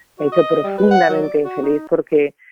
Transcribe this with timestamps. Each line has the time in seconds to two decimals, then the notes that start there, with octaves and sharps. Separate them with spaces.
0.19 F#4
0.32 D#5
0.64 G3
0.78 B4
0.91 F#5
1.09 F#3
1.22 D5
1.44 F#4
1.63 D#4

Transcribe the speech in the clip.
la hizo profundamente infeliz porque